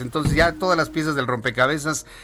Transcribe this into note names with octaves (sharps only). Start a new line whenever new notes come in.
D#3
A3
D#4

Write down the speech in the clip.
Entonces ya todas las piezas del rompecabezas